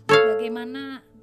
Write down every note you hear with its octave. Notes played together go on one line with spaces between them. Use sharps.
A4 C#5 F5